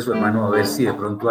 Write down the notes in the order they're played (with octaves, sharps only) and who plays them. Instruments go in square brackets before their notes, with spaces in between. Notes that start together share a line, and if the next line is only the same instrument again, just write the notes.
[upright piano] A3 [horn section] E4 G4
[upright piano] D4 [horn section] G4 B4